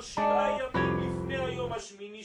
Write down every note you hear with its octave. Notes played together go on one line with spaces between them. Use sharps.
G#3 D4 D#4 A5
C2 F2 F#4 G4 B4 C#5